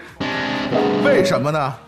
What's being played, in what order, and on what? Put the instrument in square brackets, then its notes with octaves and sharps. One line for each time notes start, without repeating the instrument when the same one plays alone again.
[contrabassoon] C3 [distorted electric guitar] G#3 D4
[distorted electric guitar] D2 G2 [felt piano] B3 G#4 D#5
[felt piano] C#5